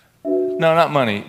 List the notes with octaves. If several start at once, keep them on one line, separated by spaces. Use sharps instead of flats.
D4 F#4 B4 E5